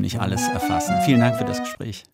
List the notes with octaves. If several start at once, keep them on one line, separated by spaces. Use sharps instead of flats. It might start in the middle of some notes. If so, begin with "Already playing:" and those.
A#2
B3 G#5
D4 F#5
F#3 F5
A#2 E5
B3
D#5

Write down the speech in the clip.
nicht alles erfassen. Vielen Dank für das Gespräch.